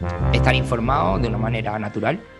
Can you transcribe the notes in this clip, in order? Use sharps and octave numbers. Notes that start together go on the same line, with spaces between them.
F2
C2
G#1
B1